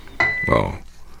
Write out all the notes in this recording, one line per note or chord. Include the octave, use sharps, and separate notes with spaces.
B6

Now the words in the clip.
哦，